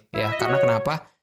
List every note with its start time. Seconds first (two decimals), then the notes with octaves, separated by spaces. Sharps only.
0.14 E4
0.23 E5
0.32 D#5
0.40 F#4
0.49 C#5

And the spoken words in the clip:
ya. Karena kenapa?